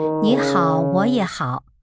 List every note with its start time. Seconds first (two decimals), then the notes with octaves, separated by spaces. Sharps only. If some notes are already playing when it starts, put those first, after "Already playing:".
Already playing: D#3
0.29 C#3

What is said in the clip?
你好我也好，